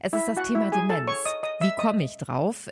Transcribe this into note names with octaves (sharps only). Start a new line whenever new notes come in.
E4 E5
F#4 F#5
E4 E5
G#4 G#5
A4 A5
C#5 C#6
D#5 D#6
D#5 D#6
E5 E6
D#5 D#6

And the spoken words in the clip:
Es ist das Thema Demenz. Wie komme ich drauf?